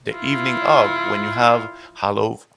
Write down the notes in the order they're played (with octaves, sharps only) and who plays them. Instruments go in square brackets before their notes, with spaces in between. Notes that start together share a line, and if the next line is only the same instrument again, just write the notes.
[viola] E4 F4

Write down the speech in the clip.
The evening of, when you have Halloween